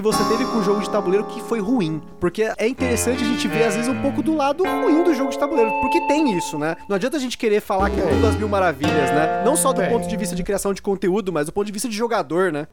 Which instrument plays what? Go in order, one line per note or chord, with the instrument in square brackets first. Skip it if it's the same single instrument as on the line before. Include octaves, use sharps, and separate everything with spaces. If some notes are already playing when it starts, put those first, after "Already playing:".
[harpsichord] F3 G#3 C4 C#4 D#4 G4
[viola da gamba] F2
D4
D#3
A2
[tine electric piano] C#4 A4 C5 [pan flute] F5 [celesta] F#5
[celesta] C#5
[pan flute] A5
[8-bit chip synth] C2 [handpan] D#4 E4 G#4
[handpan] D#4 G4
[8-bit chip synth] F2 C#4
[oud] F3 A#3